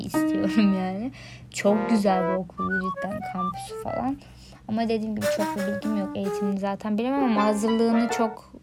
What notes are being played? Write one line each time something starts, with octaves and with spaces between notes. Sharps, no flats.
D#4
F3 G3 A#3
E4 B4
D6
F#6
C#6
C#5
D#5
F#5
D6
G5
A4
E5
D5
D#4
C#5
D4
G#4
G4 A4
C#4 G4 C5 A5 C6 D6
B5
A#4 D5 E5 F5
A4 A#4 F#5 A5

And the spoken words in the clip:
istiyorum yani. Çok güzel bir okulu cidden kampüsü falan. Ama dediğim gibi çok bir bilgim yok. Eğitimini zaten bilemem ama hazırlığını çok